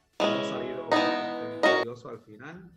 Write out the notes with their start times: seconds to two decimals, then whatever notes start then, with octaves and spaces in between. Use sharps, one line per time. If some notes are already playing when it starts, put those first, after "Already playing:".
0.20 E3 G#3 C#4
0.92 E3 G#3 B3 D#4
1.63 C#4 F#4 A#4 D#5